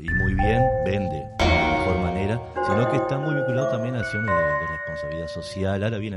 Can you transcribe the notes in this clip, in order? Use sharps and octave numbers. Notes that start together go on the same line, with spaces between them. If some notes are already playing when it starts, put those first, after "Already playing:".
D#1 A6
A2 C5 G5
E2 D#3 F#3 A#3 C#7
D4 F#4 C5
D#5 G5 D#6
E4
C5
E5 D6
F#6 C#7
D5 C6 A#6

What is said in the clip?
y muy bien, vende de mejor manera, sino que está muy vinculado también a acciones de, responsabilidad social. Ahora viene